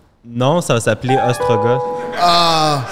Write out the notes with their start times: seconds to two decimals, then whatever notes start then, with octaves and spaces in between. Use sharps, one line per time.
1.08 G5
1.16 G#5
1.24 D5
1.32 G#5
1.40 B4